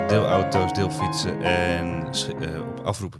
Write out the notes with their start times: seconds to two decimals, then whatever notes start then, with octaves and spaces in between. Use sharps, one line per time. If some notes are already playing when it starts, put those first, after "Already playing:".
Already playing: F#2 G#3 C#5 F5
0.09 G#1 C5 D#5
0.31 C#3 C#5 F5
0.54 D#3 F#5 A#5
0.77 D#2
0.99 D#2 G#5 C6
1.23 G#3
1.45 C#3 F#5 A#5
1.68 C4
1.90 C#2
2.14 G#3
2.37 C3
2.59 A#3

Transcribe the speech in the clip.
deelauto's, deelfietsen en op afroepen